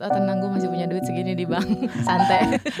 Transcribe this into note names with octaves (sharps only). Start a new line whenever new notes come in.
B2 D5 F#5
F#3 B3
B2
F#3 B3
A#2
A#5
G5
F#5 A#5
A#3 C#4 E4